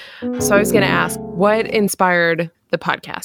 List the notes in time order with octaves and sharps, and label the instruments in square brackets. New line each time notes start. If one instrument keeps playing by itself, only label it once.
[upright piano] B3
C#2
F#3
C#3
A3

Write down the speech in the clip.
So I was going to ask, what inspired the podcast?